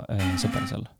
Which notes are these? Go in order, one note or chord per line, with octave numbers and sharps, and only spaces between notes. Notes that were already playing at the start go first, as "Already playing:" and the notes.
C#4
C4
A#3
C4